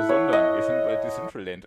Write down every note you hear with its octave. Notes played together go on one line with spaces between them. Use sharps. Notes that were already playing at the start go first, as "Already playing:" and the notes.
Already playing: A3 E4 E5 F#5 A5
C#5
D#5